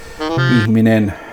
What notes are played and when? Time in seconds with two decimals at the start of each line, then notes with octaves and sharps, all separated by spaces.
0.21 D#3
0.29 E3
0.37 C3 F3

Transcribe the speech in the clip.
ihminen